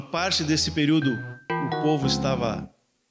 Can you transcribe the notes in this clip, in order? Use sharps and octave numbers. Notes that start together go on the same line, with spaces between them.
E2
B2 G6
E3 F4 A#4 G5 B5
D#3 F#4 F#5
C#2 F3 C4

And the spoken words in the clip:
parte desse período, o povo estava